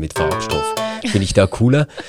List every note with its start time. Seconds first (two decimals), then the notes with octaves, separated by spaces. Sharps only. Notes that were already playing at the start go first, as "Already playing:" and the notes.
0.16 C3
0.31 A2
0.51 A4
0.77 A3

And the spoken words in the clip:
mit Farbstoff. Finde ich da cooler.